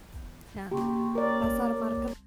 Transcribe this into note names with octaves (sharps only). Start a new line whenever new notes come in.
C#3 A#3 G4 C6 C#6
A#3 A#4 C#5 D5 D6